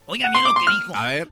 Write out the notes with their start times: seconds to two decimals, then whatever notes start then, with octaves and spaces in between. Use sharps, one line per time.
0.24 F#5
0.35 C6
0.45 D6
0.56 C6
0.67 F6